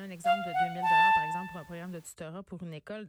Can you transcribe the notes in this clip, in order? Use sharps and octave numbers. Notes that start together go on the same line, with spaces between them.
F5
F#5
A5